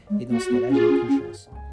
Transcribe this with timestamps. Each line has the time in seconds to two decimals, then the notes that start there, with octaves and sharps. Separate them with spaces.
0.10 G#3
0.29 A#3 F#4
0.50 B3
0.69 C#4 F4 G#4
0.89 C#4
1.08 C#4